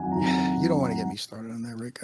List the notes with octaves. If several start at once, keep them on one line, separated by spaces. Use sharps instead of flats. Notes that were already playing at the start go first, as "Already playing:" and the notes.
Already playing: F2 D#3 F#3 F#5 G#5
F2 D#3 F#3 A#5